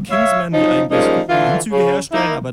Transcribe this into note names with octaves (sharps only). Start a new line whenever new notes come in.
C#5 E5 F5
F3 F#3 C4 D#4
F3 G3 G#3 A#3 C#4 D#4
D3 E3 F4
C#3
A#3 D#4 E4